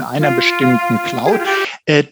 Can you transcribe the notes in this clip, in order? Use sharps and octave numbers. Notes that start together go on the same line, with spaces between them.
F4
G#4
G4
F4
G4